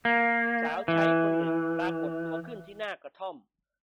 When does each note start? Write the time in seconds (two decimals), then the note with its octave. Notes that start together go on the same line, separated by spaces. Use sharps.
0.05 A#3
0.88 E3